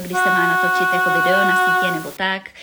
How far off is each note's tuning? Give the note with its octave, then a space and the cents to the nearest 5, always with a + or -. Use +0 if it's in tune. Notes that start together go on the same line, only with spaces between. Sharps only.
F#4 -10